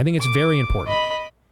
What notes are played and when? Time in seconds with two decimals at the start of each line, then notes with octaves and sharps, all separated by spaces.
0.21 D6
0.87 D#5 B5